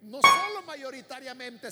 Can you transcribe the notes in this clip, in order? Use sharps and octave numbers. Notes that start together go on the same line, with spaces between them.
C#6